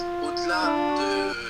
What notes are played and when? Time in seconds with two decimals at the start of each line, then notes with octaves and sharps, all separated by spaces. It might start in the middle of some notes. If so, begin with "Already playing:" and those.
Already playing: F4
0.53 D#4
0.61 D4 E4
0.77 F4
0.89 F#4
1.01 G4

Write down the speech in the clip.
au-delà de,